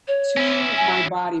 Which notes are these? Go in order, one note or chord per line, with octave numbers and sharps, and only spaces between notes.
C#5
C#4 E4
G#5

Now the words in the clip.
to my body.